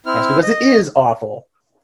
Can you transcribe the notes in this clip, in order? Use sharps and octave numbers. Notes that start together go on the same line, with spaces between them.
C4 E4 F6
D#5